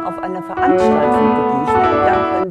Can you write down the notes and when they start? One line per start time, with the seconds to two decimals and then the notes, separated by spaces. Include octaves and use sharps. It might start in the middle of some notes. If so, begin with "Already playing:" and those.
Already playing: E4
0.57 F#4
0.69 F#3
0.80 A3
0.90 D4
1.03 B3
1.14 A3
1.24 B3
1.67 A4
1.75 F#4
1.84 E4
1.92 D4
2.02 F#4
2.13 E4